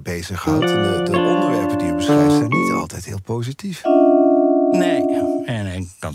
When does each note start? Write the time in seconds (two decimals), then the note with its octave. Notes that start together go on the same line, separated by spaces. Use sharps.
0.47 D#3
0.62 F3 D5 F#5
1.14 D4 F4 C#5
2.08 D3
2.52 F#1 C#6
3.84 C#4 D4 F4 D#5 E5 F#5